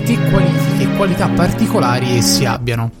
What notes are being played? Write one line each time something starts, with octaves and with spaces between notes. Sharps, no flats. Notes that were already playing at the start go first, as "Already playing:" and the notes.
Already playing: C3 D#3 G#3 C#5
D#3 G3 C#4 C#5
D#5
A#2 G3 C#4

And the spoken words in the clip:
che qualifiche e qualità particolari essi abbiano.